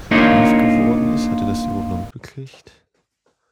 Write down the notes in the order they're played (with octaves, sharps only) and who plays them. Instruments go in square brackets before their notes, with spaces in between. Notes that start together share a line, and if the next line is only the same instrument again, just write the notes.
[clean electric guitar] A#3 D4 D#4 F4 A#4 C#5